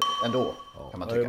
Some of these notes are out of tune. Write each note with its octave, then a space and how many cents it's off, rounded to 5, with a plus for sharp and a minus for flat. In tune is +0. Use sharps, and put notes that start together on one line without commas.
C#6 +35